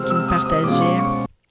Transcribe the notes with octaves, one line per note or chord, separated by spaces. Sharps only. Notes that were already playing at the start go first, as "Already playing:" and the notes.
Already playing: C3 F3 G#3 C4 E6 F6
E6
D#6
D#6
B2 G#3 C#4 F4 D6
C#6
C#6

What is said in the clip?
qui me partageait